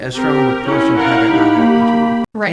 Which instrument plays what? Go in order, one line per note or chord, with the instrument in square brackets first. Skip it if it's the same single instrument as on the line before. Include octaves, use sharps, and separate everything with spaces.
[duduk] C4 [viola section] G4 A#4
[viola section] C#4 [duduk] E4
[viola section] A#4 F5 F#5
[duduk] D#4 [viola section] G4 B5
[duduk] A#3